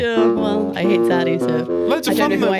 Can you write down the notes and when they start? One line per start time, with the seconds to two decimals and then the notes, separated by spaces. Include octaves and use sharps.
0.16 A#2
0.37 F#2
0.84 A#2
1.11 C3
1.41 B2
1.68 F2
2.06 B1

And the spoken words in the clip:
Yeah, well, I hate Sarri, so Loads of I don't fun know who though, I